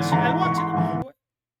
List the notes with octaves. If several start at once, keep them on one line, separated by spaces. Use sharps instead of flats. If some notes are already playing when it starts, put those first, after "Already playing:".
Already playing: G#2 E3
G#2 E3 A#5
A#5
C#6
C6
G#2 E3